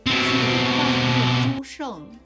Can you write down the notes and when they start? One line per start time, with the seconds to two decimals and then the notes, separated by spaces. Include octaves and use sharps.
0.07 B2 C4